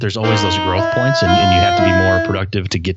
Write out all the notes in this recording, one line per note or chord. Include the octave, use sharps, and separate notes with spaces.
A#3 C4 D#4
E4
F4
E4